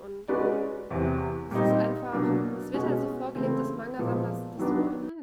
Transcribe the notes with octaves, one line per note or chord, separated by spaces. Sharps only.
G#3 C#4 F#4 B4 D5
E2 C3 E3
A#2 G3 C4 D#4
B2 F#3 A#3 D4
B2 G#3 C#4 F#4
C#3 E3 A3 C4 E4
A#2 F3 G#3 B3
D#3 F#3 B3 D4